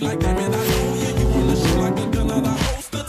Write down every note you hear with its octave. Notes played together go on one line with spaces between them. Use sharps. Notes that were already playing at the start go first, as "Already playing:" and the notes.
D3
E3
F#3
G3
B2 A3
F#3
B1
C4
B2
C3 F#3
B1 D3
E3
F#3 C4
D3 G3
A3
C3
D2 D3
C3
D4